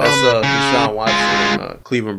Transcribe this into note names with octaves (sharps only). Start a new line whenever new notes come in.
B4
C#3
G#3 F4